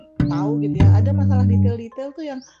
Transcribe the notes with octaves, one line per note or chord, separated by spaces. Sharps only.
D3
G2